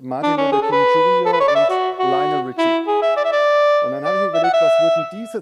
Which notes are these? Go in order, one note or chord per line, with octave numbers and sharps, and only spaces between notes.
D4
C#4
G#4
A4
B4
A4
B4
C#5
D5
E5
F#4
F#4
E4
G#4
E5
D5
E5
D5
D5
E5
F#5
E5